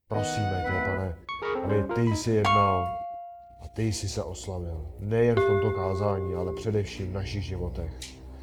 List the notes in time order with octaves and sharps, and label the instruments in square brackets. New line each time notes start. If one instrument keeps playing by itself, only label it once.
[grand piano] D#3 B3 D#5 [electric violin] F#5
[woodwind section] D2 C4 B4
[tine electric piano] C#6
G#4 A#4 A#5 B5 C#6 D#6
C4 A4
G3 C#4 C5
F4 A#4
D#4 B5
[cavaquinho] F5 C#6
[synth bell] G4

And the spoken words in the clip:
Prosíme tě, pane, aby ty jsi jednal a ty jsi se oslavil. Nejen v tomto kázání, ale především v našich životech.